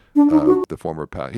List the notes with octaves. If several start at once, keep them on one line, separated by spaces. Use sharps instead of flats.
D4
D#4
F#4